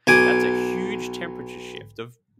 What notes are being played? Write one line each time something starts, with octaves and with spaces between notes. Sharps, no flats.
B1 G#5 D6